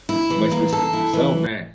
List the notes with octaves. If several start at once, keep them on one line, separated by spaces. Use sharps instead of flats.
E4
E3
A#3
A4
E4
E3